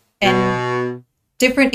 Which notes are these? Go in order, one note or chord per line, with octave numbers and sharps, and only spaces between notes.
B2